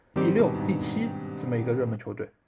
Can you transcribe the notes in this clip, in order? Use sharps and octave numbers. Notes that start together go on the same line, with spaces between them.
G#2 D#3 G3 C4 G4
B2
G#2
G2
G#2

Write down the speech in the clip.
第六、第七这么一个热门球队。